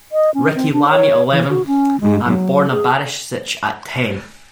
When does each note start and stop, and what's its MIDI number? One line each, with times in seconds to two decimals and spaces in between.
0.12 0.30 75
0.34 0.48 61
0.55 0.72 60
0.72 0.88 62
0.89 1.23 73
1.31 1.44 52
1.49 1.62 66
1.67 1.99 61
2.01 2.21 56
2.25 2.66 54
2.71 2.89 68